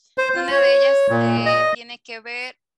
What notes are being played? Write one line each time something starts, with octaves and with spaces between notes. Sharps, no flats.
C5
F4
C#5
A#2
D#5